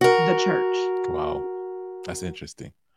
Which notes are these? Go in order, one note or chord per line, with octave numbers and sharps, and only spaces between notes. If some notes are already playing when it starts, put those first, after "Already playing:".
F#4 A#4